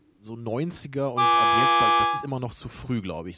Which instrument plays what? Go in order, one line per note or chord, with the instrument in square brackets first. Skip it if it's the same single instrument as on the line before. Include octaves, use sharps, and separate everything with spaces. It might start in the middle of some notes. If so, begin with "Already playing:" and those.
[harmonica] G#5 D6